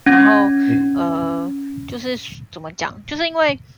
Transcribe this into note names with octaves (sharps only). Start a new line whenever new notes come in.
C#4 G#6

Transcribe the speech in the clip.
然后嗯呃，就是怎么讲，就是因为